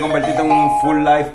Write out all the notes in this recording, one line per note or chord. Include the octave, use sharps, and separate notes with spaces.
D#5
F5
F#5
F#4 F5 G#5
A#4 C#5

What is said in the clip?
convertirte en un full life